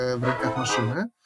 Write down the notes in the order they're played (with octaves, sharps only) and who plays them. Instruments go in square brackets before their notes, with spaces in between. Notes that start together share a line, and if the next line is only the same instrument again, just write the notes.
[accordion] D#3
A#4 B4 C#5 D#5 E5
C4 E4 A4
D#3 F#5 D#6
D#4 G#4 C5 B5 D6 D#6
D#2 B2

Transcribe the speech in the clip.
w rękach maszyny.